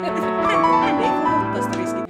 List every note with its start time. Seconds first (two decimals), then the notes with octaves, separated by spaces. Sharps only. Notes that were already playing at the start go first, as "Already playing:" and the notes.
Already playing: F#3
0.08 A3
0.23 F#3
0.38 E4
0.45 D6
0.52 E3 C#6
0.63 B3 B5
0.73 A5
0.81 D4 G5
0.97 F#3
1.03 A5
1.11 F#3
1.25 A2 B5
1.41 G3
1.56 B3
1.70 E4
1.85 A3